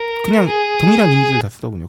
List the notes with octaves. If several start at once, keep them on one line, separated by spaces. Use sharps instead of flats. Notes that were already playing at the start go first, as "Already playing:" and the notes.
Already playing: A#4
G#4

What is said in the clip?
그냥 동일한 이미지를 다 쓰더군요.